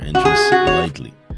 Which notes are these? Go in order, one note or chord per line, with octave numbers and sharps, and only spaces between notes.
F#4
G#4
F#4
C#5